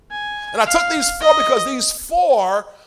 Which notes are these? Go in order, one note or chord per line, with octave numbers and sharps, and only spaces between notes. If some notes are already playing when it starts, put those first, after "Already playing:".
G#5
F5
D#5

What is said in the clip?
And I took these four because these four